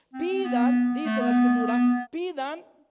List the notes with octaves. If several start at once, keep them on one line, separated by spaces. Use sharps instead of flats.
C4
C4
B3
A3
B3
B3